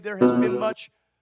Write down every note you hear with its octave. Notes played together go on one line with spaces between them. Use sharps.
B2